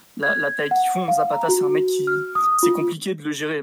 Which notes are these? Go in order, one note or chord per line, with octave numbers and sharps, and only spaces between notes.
G#6
F#5
F5
A#5
F#4
F6
D#6
F4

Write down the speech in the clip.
la, la taille qu'ils font. Zapata, c'est un mec qui, c'est compliqué de le gérer.